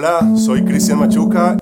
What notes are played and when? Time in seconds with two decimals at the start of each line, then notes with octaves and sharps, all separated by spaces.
0.21 A3
0.38 A3
0.56 F#3
0.74 G3
0.83 A3
0.92 G3
1.01 A3
1.12 G3